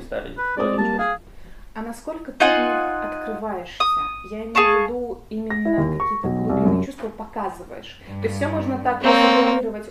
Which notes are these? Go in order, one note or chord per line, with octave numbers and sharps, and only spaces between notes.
B4
G#3 C4 D5 D#6
G3 A#3 A5
G#4 F5
D#4 F4 F#5 G#5
D#6
G#4 F5 A5 C#6
A#6
E4
D#2
C#6
B1
C2
F#2
G2
A#3 C4 C#5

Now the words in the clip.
стали более честными. А насколько ты в них открываешься? Я имею в виду именно какие-то глубинные чувства показываешь. То есть все можно так завуалировать